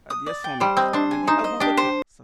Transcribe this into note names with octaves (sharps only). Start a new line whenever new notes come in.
D#6
D5
G5
G3 C5
C4 D#5
D4 C5
G#5
D#4 C5
D#5
D4 G4
C5